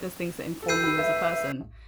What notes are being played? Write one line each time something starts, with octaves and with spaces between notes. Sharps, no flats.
A4
B4 E6 G6 C7 D#7
B4
E5
E5